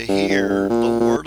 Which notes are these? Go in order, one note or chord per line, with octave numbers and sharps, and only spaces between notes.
G2
G2
G2
A#2
A#2